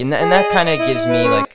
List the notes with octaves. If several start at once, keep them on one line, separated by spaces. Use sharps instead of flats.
G#4
D#5
D#5
D#5
E4
E4
B4
C#4